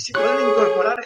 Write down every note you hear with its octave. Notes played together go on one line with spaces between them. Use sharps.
G#4 A4 C#5 C#6 F#6